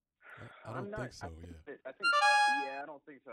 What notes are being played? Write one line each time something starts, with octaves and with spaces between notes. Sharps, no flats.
F6
D5
G#5